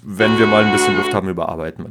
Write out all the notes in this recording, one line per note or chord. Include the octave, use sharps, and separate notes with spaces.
D2 F#4